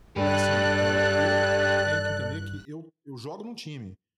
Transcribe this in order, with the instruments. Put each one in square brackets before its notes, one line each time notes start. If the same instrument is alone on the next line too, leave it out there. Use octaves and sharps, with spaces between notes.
[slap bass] G2 [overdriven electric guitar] G4 B4 [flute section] A4 D5 [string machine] F#6